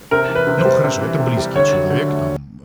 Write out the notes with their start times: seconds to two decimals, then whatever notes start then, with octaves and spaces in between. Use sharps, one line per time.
0.11 C3 A#4
0.29 E3
0.35 B4
0.47 C3
0.59 C5
0.65 G3
0.84 C3
1.01 E3
1.19 C3
1.37 G3
1.55 D3 C#5
1.73 F#3
1.91 D3
2.09 A3